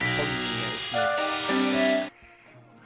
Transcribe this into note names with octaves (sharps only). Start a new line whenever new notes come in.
B1 G4 G#4 A#5 B6
D5 F5 F#5 F#6
B3 D#4 G4 A#4
G3 C4 D4 D5
C#5 E5